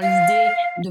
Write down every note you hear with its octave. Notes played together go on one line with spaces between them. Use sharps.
F5